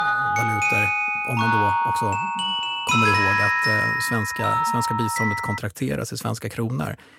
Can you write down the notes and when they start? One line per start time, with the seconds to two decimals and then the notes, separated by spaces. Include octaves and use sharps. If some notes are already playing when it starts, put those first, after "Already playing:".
Already playing: G#5 D#6 F#6
0.36 C#7
0.62 D#7
1.37 A#5 C#6 F#6
2.12 E7
2.39 F#7
2.63 E7
2.89 B5 E6 D#7
3.05 G#6
3.14 A#6
3.40 A#6
3.64 A#6
4.39 A#5 E6
5.16 B6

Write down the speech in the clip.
valutor. Om man då också kommer ihåg att eh, svenska, svenska biståndet kontrakteras i svenska kronor.